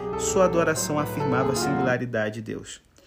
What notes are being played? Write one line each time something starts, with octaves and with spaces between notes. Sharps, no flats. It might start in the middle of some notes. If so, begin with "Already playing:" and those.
Already playing: C2 B2 F#3 G4 G#4
C2 A4
G4
B2 F#3
A4
A2 C#5
F#3 C5
A2 B4
F#3 A4
D#2 G#4
F4
D3 F#3 F#4